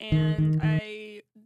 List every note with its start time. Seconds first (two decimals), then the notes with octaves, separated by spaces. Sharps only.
0.12 D#3
0.38 D#3
0.63 D#3